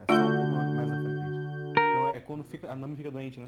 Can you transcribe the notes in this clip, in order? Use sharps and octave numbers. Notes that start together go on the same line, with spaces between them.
D3 A3 F4 F#4 G6
A#4